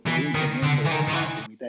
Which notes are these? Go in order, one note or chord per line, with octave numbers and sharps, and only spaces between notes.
E3
D#3
D3
E3
D#3
D#3
E3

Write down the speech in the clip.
qualunque membro della comunità